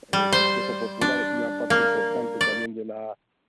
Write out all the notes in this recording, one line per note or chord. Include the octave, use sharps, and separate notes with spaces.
G3
C5
D4
A#3
D5